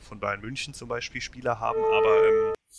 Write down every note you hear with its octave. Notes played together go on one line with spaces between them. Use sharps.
A4 D#5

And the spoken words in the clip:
von Bayern München zum Beispiel Spieler haben. Aber ähm,